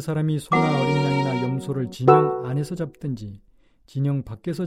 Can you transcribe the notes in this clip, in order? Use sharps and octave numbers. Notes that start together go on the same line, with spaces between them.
F#3 B3 C#4 A#4 F#5 D6
F#4 A4 B4 F#5 E6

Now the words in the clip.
사람이 소나 어린 양이나 염소를 진영 안에서 잡든지 진영 밖에서